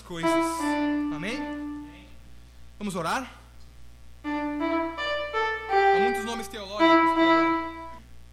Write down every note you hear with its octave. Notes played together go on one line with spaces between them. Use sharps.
E4
D4
D4
D4
E4
D5
A4
G4
E4
E4